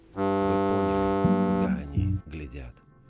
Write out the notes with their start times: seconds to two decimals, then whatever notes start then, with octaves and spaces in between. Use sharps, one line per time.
0.15 G2
1.24 F#3 G3 A#3
1.95 A#1 F#2 D4